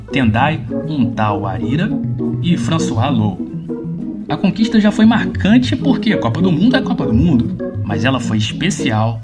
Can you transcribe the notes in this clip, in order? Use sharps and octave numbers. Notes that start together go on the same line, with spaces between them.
B3 F#4 B4
F#2
C#3 E3 G#3
A#2
A#3 C#4 G#4 C#5
D#3
A#3 C#4
G#3
D#4 A#4
A#2
A#3 D#4 G#4
D#3
A#3 C#4
B2
A#3 D#4 F#4
B2
F#3 A#3
A#2
F#3 B3 E4 A#4
G#2
E3 B3
F#3
B3 E4
E3
B3 E4 A#4
E3
G#3 B3 D#4
G#3
D#4 G#4
G#3
B3 D#4 A#4
G#3
B3 D#4
A#2
F#3 A#3 C#4 F#4
F#2
C#3 G#3
G#2
E3 G#3 D#4 G#4
G#3
D#4 A#4 C#5
A#2
F#3 C#4 F#4
D#3
G#3 C#4 G#4
F#3
C#4 G#4 B4
E2
B2 A#3 E4
F#3
B3 F#4 C#5
G#2
D#3 A#3 E4 A#4
A#2
F#3 A#3
G#2
E3 G#3 C#4
D#3
G#3 C#4 E4 A#4